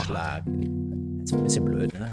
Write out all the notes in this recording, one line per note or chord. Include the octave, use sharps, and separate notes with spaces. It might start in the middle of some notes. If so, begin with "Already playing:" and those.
Already playing: F#2 D#3 F#3
F2 D3 F#3 B3 F4
D3 G#3 B3 F4 A#4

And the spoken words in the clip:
Umschlag. Das ist ein bisschen blöd, ne?